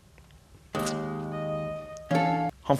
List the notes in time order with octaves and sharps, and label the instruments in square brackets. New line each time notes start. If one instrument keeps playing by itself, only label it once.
[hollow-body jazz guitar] D#2 G#3 [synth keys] E6
[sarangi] D#5
[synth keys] E3 D4 [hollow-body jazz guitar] C#4 A4 [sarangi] F5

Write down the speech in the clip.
Han